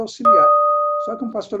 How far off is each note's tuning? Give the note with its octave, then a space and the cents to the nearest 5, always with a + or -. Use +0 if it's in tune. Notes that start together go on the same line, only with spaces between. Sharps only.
D5 +10 D#6 +0